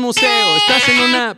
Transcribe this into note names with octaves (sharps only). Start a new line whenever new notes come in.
A4
G#4
B3
C#4
E4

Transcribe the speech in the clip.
museo, estás en una,